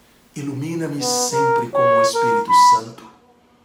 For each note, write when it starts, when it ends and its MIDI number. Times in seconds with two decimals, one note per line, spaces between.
1.01 1.26 59
1.32 1.60 70
1.74 2.07 73
2.15 2.41 70
2.49 2.75 83